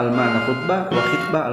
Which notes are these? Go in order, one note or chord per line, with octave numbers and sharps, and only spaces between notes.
G#3 F5
F3 F#4 F5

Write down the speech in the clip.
al ma'na khutbah wa khitbah